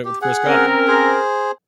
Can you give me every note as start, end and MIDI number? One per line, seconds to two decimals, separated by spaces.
0.05 0.19 67
0.22 0.66 68
0.22 0.66 78
0.46 1.20 60
0.46 1.20 61
0.46 1.20 70
0.87 1.51 68
0.87 1.51 72